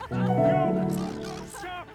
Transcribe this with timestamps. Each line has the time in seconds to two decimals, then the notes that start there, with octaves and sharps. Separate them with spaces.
0.11 B2 F#3
0.28 F#5
0.37 D3 E5
0.64 F#3 A3 E4